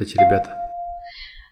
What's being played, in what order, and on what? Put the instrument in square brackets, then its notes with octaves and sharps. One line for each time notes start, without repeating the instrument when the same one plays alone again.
[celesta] F5